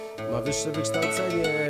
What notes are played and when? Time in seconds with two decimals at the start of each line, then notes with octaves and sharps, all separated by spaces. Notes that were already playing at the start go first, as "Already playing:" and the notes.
Already playing: A3 D5
0.18 A2
0.46 A3
0.74 A2
0.94 F#5
1.02 A3 E5
1.16 E5
1.30 A3
1.44 F#5